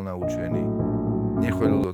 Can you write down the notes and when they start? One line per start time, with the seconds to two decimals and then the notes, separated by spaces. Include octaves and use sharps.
0.22 A#1 D#5
0.51 A2 F#3
0.79 A#1
1.07 A2 F#3
1.36 F#2
1.64 C#3 A3 C4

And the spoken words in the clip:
naučený, nechodil do